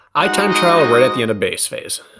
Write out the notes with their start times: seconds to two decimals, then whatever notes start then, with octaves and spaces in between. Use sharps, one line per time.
0.18 G#3 D#4 F#4 F#5
0.47 D#5
0.75 D#5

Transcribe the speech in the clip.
I time trial right at the end of base phase.